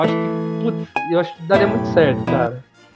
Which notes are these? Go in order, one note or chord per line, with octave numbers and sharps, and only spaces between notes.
E3 A3
G#5
B1 F#2 A2 G4 E5
E2 B2 E4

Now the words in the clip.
acho que, putz, eu acho que daria muito certo, cara.